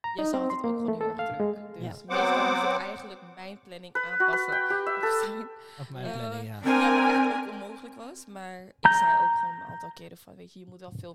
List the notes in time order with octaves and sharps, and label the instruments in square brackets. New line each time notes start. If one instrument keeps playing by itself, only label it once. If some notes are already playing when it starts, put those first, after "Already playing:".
[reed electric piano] A#5
D#4
C4
C6
A#3
A3
A4
F5
G#3
[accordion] F#3 B3 C4 C5 F#5 D6
[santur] B4
F#4
B4
G5
G4
E5
A4
[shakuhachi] C4 [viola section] D4 A#4 G#5
[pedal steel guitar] A#5 G6